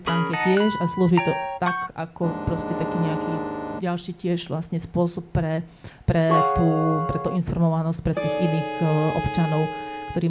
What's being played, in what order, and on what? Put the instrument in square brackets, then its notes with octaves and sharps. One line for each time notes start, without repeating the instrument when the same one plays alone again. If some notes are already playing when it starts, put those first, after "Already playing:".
[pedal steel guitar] C#4 G#4 A#4 B5
D#4 D#5 F#5 A5
B5 F#6
C#5 G5 A#5
F#5 C#6 G6
[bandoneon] D#2 G#2 G#3 D4
[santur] G#4 C#5 F5 F#5
[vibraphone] D#4 A4 C#5 [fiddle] G#4 [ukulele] D5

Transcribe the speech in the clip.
stránke tiež a slúži to tak, ako proste taký nejaký ďalší tiež vlastne spôsob pre, pre, tú, pre tú informovanosť pre tých iných uh, občanov, ktorí